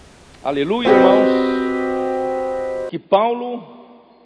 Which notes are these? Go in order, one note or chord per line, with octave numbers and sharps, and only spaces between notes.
C4 F#4 G4 B4 D#5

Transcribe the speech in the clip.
Aleluia, irmãos, que Paulo